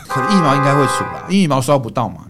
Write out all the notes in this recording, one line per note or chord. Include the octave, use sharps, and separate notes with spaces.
G4 G#4 B4 C5 G5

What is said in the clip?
可能腋毛应该会除啦，因为腋毛刷不到嘛。